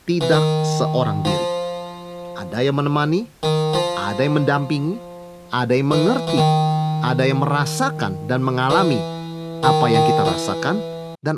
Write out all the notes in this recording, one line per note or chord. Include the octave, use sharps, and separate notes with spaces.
E3
D#3
F3
D#3
F3
E3
E3
D#3
E3
D#3
D#3
E3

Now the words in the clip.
tidak seorang diri. Ada yang menemani, ada yang mendampingi, ada yang mengerti, ada yang merasakan dan mengalami apa yang kita rasakan, dan